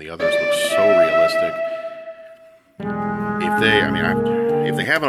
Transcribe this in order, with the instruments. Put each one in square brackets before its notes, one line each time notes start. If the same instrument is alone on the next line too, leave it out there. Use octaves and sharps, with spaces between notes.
[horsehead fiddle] D5
E5
[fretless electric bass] B1 E2 G3 [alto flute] G#3
[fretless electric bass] C#2 A2 [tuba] C#3
[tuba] A#3
[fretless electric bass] D3 [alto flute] G5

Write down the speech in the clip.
the others look so realistic. If they, I mean, I've, if they haven't